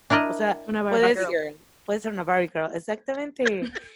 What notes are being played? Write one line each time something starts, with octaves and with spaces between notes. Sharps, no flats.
D4 E4 A#4 D5 D#5